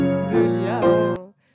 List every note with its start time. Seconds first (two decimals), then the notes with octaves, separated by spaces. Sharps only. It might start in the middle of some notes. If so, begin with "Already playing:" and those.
Already playing: F#2 C#3 F3 C#5
0.33 A#2 F3
0.82 A#2 F3 C5